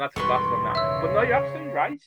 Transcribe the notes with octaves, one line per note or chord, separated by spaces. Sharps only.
E1 G2 D#3 G3 B4 C6 C#6
C#3 C#5 E5 E6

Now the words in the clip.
That's a class on that. But no, you're absolutely right.